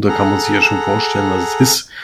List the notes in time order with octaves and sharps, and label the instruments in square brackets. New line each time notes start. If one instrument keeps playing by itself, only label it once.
[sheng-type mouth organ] G#4 A4 F#5 A#5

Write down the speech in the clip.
Da kann man sich ja schon vorstellen, was es ist.